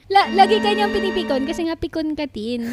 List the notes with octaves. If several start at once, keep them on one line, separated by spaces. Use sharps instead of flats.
A3 C4 D5 A#5